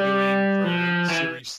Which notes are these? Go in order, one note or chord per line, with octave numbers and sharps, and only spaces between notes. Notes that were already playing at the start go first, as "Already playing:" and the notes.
Already playing: G3
F3
E3